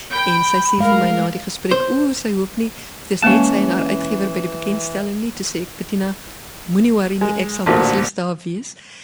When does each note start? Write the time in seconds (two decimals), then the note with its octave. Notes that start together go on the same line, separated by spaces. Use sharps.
0.13 G5 B5
0.78 G#3 A3 A#4 F5
1.71 C5
3.22 E3 G#3 A#3 C#4 F5 A5
7.21 G#3
7.66 A1 D2 A#2 F#4 C5 A5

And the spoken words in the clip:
En sy sê vir my na die gesprek ooh sy hoop nie dis net sy en haar uitgewer by die bekendstelling nie. Toe sê ek Bettina moenie worry nie ek sal beslis daar wees.